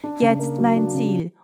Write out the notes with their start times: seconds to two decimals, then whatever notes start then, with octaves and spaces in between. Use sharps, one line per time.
0.04 D4
0.22 C#3
0.39 A#3
0.58 F#3
0.76 D4
0.94 C#3